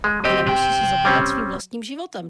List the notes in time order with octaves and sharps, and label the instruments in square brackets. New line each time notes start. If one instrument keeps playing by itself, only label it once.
[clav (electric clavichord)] G#3
[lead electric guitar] D2 D#5 [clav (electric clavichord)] C4 G4
[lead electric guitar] C3 G5
[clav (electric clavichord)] G3 C4 C#4